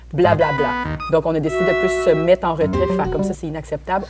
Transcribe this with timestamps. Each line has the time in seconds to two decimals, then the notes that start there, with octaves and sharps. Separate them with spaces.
0.24 G#2
0.41 B4
0.58 B3
0.85 D#2
1.00 D#6
1.49 F#4 E5
2.61 F#2
2.73 E2 G4 C5
2.90 F#3
3.04 E1 F#4
3.19 G3